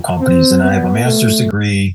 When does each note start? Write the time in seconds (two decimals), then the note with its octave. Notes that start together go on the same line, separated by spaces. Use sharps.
0.20 C4
0.63 B3
1.05 A3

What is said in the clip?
companies. And I have a master's degree